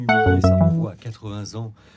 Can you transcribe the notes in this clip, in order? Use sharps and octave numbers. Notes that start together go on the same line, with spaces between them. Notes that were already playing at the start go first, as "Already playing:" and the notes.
A3 F#5
F#2
F#2 E5
E3